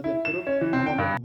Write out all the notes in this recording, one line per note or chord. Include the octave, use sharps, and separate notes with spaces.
E4
E7
C#4
E3
C4
G5
G2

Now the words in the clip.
deb turib namoz o'qib